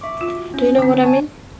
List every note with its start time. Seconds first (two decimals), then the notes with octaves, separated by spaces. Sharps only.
0.01 E5 C#6 D6
0.21 F4
0.36 F#4
0.54 C#4
0.79 D3 C4
1.03 G#5 A5 C#6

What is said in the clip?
Do you know what I mean?